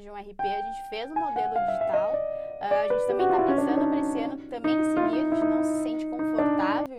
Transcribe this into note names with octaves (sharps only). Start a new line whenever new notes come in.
G5
G#5
F#5
F5
E5
E5
D#5
D5
D5
B4
G4
F#4
F4
E4
C#4
D4
D#4
D4
D#4
F4
E4
D#4
E4
D#4
D#4
D4